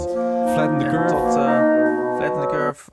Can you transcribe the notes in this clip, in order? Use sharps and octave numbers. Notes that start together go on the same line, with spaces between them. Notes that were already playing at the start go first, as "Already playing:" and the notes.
Already playing: F3
A#3
D#4
F3
B2
A#3
D#4
B2
B2
F#3
B3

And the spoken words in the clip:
gezond. Flatten the en curve. tot eh flatten the curve.